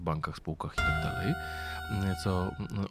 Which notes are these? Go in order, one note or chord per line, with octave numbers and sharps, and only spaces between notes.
D#2 F5 F#5 F6